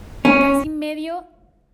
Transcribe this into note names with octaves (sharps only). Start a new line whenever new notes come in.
C#4